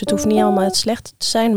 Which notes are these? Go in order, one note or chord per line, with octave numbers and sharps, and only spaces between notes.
D4 D5
F#4 F#5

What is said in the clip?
Het hoeft niet allemaal het slechte te zijn.